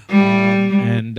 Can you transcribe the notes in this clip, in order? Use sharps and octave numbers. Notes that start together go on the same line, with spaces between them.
G3